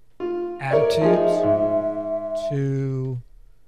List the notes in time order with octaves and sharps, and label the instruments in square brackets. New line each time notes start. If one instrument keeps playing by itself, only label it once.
[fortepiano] F4
[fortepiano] A#4 C#5 D5 [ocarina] E5
[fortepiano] F3 D#4 G#4
G#2